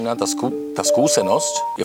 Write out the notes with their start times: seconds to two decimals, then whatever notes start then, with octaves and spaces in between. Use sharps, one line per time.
0.17 D4
0.51 A4
0.86 D5
1.21 A#5
1.56 A#5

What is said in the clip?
mňa tá, skú, tá skúsenosť je